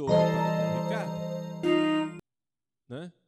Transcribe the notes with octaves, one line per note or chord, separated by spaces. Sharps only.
E3 G3 A4 C5 D#5 A#5
D#4 F4